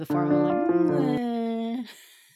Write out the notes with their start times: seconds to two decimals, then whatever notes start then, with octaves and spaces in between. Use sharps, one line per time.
0.10 D3
0.30 D4
0.50 F4
0.69 F3
0.89 D3